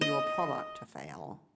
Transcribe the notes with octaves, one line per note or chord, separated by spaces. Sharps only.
D#5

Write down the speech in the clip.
your product to fail.